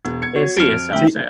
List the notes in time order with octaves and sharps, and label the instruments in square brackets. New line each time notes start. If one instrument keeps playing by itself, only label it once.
[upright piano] E1 [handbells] B3
[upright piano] G#6 C#7
[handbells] F#4 [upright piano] C#5
[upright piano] F2 [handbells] F6 D7
[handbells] E5 [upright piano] G5 G7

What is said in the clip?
Eh, sí, estamos